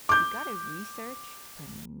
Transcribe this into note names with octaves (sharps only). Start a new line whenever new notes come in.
D6 G6